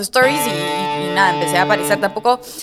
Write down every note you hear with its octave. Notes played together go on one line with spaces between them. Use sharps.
D4 A4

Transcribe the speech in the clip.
stories y, y nada, empecé a aparecer. Tampoco